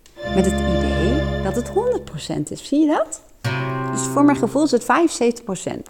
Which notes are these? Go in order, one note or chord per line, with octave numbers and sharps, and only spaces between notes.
C#2 G#3 F4 D5 A6
C3 F#3 E4